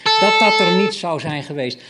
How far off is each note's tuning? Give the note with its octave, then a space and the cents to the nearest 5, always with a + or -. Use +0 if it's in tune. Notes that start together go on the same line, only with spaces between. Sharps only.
A4 -5